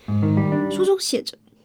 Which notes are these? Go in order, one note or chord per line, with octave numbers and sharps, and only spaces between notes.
G#2
D#3
G3
D4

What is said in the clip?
书中写着，